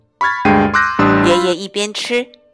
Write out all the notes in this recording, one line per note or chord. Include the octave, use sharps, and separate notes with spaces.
B5 C#6 F6 G#6 A6
D2 G2 G#3 G5 C7 D#7
C6 D6 E6 F#6 G6 A#6
A1 G3 D4 C6 D#6 E6
F4 B5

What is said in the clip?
爷爷一边吃